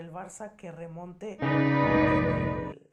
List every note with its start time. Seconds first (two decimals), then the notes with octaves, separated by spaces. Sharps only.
1.42 C#3 D#4 B4 D5
1.83 F1 A#1 G#2